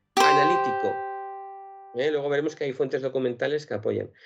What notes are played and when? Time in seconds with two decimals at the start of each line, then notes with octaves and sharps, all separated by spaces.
0.17 G4 C5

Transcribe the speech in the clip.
analítico, ¿eh? Luego veremos que hay fuentes documentales que apoyan.